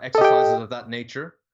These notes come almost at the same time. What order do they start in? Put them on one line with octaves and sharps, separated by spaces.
A4 D#5 G4 G5